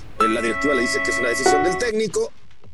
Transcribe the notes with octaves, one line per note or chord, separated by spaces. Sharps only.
C#4 E5 E6
F#4